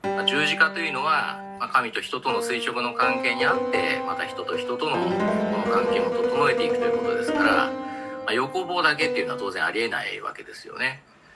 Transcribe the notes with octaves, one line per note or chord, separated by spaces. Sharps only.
G3
A#3
C4
B3
C4
B3
C4
B3
B3
F3
F#3
G3
G#3
A3
A#3
B3
A#3
B3
A#3
B3
A#3
B3
A#3
B3
A#3
B3
A#3
D#4
D4
C#4
C4
B3